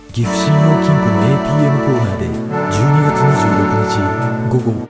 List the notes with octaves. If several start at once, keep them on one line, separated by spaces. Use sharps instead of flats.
F#2 F#3 A3 E4 D5
A2
B2
F#2 D3 F#3 D4 A4
B2
A2
A2
A2
B2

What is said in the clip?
岐阜信用金庫の ATM コーナーで 12月26日 午後